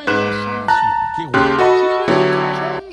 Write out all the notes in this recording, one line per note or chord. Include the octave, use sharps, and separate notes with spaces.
G#2 B4 F#6 E7
A5 A#5 F#6
D#2 C#3 G4 C6 F#6
F#4 A4 D#5 B5
D3 F#3 B3 E4 G4 C#5